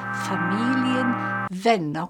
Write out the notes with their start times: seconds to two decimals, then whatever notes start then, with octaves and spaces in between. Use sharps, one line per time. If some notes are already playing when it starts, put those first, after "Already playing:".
Already playing: A#2 G3 C4
0.22 D#4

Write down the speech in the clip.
familien, venner